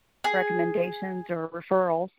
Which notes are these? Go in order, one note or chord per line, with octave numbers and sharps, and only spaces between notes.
G#4